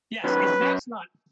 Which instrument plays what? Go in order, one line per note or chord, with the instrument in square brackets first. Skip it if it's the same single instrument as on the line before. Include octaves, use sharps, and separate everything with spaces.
[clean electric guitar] D#2 D#3 F#3 C#4 [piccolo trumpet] B4
[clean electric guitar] F#3 C#4